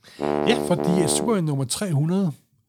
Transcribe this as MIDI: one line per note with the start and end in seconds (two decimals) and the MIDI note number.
0.20 0.70 38
0.75 1.34 38